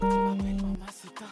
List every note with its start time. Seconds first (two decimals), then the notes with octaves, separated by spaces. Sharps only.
0.02 G3 A#4